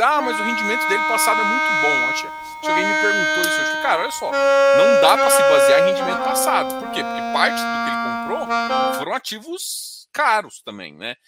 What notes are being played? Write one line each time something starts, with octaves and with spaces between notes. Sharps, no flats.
D#4
D#4
C#4
C#4
C4
A#3
C4
A#3
A#3
C4